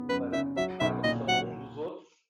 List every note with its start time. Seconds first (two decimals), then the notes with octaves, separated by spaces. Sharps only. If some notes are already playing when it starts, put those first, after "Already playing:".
Already playing: C#3 B3
0.09 F#2 B4
0.33 C#3 E5
0.56 F#3 E5
0.80 B1 E5
1.04 A#2 D#5
1.27 F#3 F#5